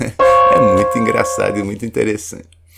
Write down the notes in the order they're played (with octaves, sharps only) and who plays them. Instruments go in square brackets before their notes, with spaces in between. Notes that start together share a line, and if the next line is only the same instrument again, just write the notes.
[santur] C5 C#5 F5 C#6